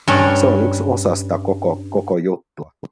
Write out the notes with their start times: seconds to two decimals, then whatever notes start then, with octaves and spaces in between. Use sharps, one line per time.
0.08 G2 C#4 D4